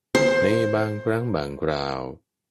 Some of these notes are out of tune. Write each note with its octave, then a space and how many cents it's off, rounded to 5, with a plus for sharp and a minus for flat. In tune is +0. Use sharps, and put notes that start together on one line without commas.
C5 +15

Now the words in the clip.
ในบางครั้งบางคราว